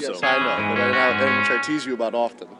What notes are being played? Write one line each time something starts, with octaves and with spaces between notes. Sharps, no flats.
C#4 G#4
E3
G#2
C#4
C#4 F#4
G#2
C#4